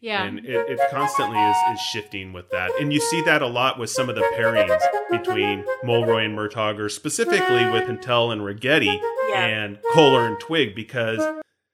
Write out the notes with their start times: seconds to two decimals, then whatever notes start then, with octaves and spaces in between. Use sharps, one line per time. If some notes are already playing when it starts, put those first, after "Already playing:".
0.52 A#4 C#5
0.76 C#5 F5
1.00 G#5 C6
1.14 C#6
1.17 G#5 C6
1.34 F#5 A#5
2.49 C5
2.67 A#4
2.73 C5
2.97 A#4
3.95 C5
4.19 A#4 C#5
4.43 A#4 C#5
4.55 C5 D#5
4.68 C5 D#5
4.80 C#5 F5
4.92 G#4
5.10 F4
5.26 F#4
5.41 G#4
5.66 C5
5.90 A#4 C#5
6.00 D#5
6.06 A#4 C#5
7.26 F4
7.38 F#4
8.85 G#4
9.01 A#4
9.17 C5
9.82 A#4
11.17 D#4